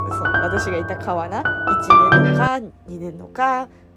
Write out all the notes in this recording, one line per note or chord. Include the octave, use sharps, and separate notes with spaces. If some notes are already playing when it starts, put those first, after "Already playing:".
Already playing: G2 C#6
E6
F#6
G6
G6
F#6
E6
D6
D3 F#3 B3 D4 G6